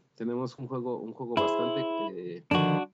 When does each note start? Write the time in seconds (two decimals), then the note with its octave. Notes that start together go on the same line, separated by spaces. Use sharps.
1.37 E4 G#4 C5
2.51 D3 D#3 F3 D4 F#4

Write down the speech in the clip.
tenemos un juego, un juego bastante eh,